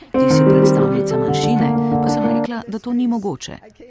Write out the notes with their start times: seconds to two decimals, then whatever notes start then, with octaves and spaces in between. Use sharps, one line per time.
0.14 C4
0.30 D#3
0.46 G3
0.63 G3
0.79 G3
0.95 G3
1.11 A4
1.27 D3
1.43 D3
1.60 A#3
1.75 A#3
1.92 D3
2.08 D4
2.23 A#3